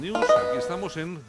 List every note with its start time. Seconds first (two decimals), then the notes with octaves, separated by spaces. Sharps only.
0.15 F4
0.22 B4
0.29 D#5
0.36 B3